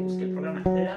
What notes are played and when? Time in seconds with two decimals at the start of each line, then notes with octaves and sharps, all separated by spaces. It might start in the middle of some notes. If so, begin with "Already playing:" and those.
Already playing: F#3
0.66 F#3